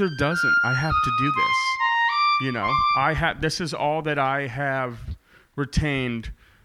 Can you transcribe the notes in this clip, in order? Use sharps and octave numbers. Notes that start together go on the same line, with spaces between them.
G6
F6
F6
D#6
C6
A#5
D6
C6
D6